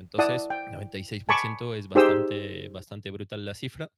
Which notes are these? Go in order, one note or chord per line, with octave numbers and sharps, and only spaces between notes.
E4 D5 F#5 A5 D#6
G5
G#5 A5 B5 C#6 D6
D#4 G4 G#4 C5 D#6 E6